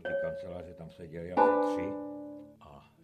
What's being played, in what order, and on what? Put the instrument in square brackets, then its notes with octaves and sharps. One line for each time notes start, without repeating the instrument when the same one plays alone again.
[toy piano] C#5
[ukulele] D4 B4 C5 [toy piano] G#5